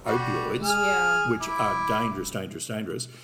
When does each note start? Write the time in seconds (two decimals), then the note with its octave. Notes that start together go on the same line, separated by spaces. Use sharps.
0.04 G3 F#4
0.63 G#4 F6
1.41 E4 D6